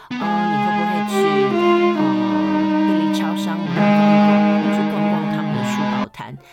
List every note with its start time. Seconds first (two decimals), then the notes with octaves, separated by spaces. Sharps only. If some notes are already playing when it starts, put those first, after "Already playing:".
0.11 B3
0.21 G#3 G#4
1.10 G4
1.54 F4
1.98 G3 D#4
3.66 F3
3.76 D#3 G#3
4.64 G#3
4.95 G#3
5.25 G#3
5.54 B2